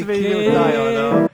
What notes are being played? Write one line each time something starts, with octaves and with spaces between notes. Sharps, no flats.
D3 A3 C4
E3 G3 A#3 E4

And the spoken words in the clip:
To sve ide u taj, ono.